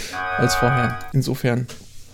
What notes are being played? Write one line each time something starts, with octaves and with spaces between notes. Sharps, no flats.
F#2 C#4 F#5 G5 D#6 G#6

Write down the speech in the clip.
als vorher. Insofern